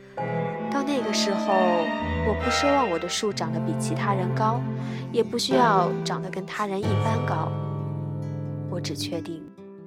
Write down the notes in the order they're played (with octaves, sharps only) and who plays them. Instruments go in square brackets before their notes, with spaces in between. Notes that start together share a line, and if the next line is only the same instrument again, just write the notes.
[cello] B2 E3 [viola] G#3 [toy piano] C5 G#5
[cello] A3 [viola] F#4
[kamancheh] D4 D#5 [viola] E4
[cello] A3 A#3 [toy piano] E5 B5 [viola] A#5
[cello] E2 B4
[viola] A#4 G5 [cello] D#5 F5 [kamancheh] E6
[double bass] C3 A3
[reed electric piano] E3 [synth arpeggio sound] G3 A3 B3 [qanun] G4
[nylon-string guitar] G#2 D3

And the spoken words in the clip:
到那个时候，我不奢望我的树长得比其他人高，也不需要长得跟他人一般高。我只确定，